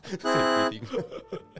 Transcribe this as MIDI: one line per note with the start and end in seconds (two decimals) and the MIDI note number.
0.25 0.67 60
0.25 0.67 64
0.25 0.67 68
0.25 0.67 90